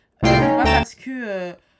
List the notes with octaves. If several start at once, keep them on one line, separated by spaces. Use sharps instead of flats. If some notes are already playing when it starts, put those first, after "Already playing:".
C2 A2 F4 G5 C7
C#4 D#4
D2 A3 G5 A#5 A6 E7